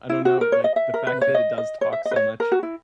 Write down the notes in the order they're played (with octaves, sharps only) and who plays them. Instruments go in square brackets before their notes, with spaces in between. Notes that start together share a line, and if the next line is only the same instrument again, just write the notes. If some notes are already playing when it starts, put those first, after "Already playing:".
[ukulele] E4
F#4
A#4
C#5
D#5
E5
A#4
B4
C#5
D#5
D#5
C#5
E5
D#5
B4
C#5
A#4
F#4
E4